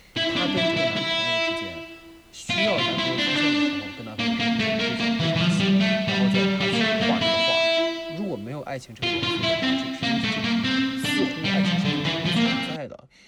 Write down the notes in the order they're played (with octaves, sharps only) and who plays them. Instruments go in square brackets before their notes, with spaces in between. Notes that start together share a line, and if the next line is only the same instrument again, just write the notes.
[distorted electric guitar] E4
D4
E4
E4
E4
F4
E4
F4
E4
D4
C4
D4
A#3
A#3
A3
A#3
A#3
E3
E3
F3
G3
A3
G3
G3
G3
A#3
A3
A#3
E4
F4
F4
E4
C4
A#3
A3
A#3
C4
D4
G3
F3
D3
E3
F3
A#3
C4